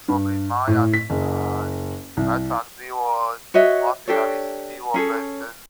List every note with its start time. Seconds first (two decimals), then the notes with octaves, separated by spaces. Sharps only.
0.08 G2
0.67 A2
0.94 B6
1.10 F#1
2.17 C2
3.54 F#4 C#5 D#5 E5
4.08 D4 G4 A4 C#5
4.94 C#4 G#4 A4